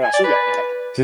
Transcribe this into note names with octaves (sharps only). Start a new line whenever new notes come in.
G#5
D5
B4